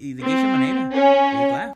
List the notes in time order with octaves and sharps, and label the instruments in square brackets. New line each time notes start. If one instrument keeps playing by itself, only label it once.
[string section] C4
C#4